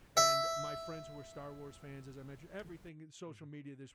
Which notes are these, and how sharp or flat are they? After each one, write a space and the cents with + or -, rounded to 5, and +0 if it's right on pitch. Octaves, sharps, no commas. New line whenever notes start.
E5 +0